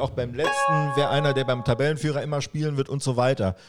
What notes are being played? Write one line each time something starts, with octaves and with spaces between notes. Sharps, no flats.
C#5 G#5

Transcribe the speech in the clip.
Auch beim letzten wäre einer, der beim Tabellenführer immer spielen wird und so weiter.